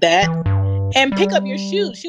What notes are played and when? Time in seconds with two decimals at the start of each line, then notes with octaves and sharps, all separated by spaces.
0.22 E3
0.46 G2
1.12 G3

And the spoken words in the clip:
that. And pick up your shoes. She